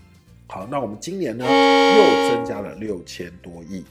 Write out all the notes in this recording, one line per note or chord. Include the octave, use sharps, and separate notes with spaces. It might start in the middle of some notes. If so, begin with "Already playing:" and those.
C#4 A#4